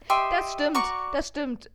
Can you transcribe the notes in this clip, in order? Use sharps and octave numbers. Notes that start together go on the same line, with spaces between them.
G4 D#5 E5 C6
F#4 D5 A#5 C#6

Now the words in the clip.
Das stimmt, das stimmt.